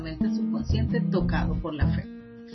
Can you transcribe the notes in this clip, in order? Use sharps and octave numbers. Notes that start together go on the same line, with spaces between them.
A3
E2 C3
E3 G3
D1 G1 B2 F3
D#2 A#2 E3 G#3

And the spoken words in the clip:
mente subconsciente tocado por la fe.